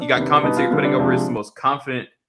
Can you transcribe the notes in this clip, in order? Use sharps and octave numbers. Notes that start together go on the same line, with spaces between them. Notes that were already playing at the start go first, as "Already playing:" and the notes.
Already playing: D4
C3 D#3 B3
D4
B2 G3 B3 D#4
F4
D3 G3 B3 F4
D4
C3 F3 G#3